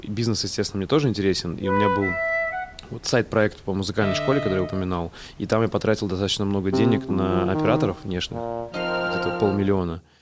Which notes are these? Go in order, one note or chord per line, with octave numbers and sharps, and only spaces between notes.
B4
E5
F#5
D3 D#5 E5
C3
F2
F3
D#3
A#2
F3 C4 D#4 A#4 D#5 C6 F6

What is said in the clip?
И бизнес, естественно, мне тоже интересен. И у меня был вот сайт-проект по музыкальной школе, который я упоминал. И там я потратил достаточно много денег на операторов внешних, где-то полмиллиона.